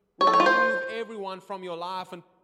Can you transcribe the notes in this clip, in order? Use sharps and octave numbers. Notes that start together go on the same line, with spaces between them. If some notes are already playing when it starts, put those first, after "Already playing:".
C#5
A4
C#5
F4
C5